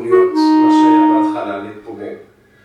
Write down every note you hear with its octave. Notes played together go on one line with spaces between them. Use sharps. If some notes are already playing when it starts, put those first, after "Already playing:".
F#4
D#4